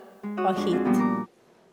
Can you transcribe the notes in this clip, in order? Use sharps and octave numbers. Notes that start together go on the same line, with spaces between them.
G#3
F#4 C#5 F#5 D#6 E6
F2 G#3 D4
C4 F4 F#4 G#4
A#2 F3 G3 B3
A#4 A#5 D6